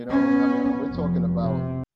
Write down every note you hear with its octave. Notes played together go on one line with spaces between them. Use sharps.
B3 C#4
F1
C3